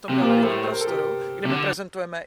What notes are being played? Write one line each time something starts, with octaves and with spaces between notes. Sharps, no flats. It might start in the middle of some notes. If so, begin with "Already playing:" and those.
C3
A#2 G4 A#4
A2 A4 C5
C5
A#4
A4
G4 A#4
C3
D3